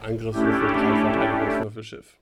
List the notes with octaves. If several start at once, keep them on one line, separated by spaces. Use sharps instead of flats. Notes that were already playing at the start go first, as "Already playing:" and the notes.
A3 C#4 D4 E4 G4